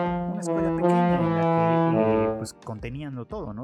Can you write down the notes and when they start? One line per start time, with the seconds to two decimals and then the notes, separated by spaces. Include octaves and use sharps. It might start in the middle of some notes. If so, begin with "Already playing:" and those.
Already playing: F3
0.44 E3
0.81 F3
1.18 E3
1.93 A2